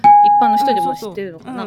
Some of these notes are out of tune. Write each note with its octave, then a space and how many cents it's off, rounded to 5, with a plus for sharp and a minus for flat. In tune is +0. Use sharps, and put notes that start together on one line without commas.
G#5 -10